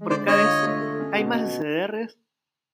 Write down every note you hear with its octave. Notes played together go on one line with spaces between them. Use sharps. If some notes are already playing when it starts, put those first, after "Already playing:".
Already playing: G#3
D3 C5 D5
D3 C#5 D#5
F4
A3
A4
C#4
B2
B2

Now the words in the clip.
Porque cada vez hay más SDRs